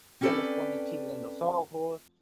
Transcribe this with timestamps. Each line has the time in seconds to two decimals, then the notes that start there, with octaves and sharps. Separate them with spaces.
0.21 C4 C#4 G4 A4 B4 D5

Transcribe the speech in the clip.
se les pone chile en los ojos,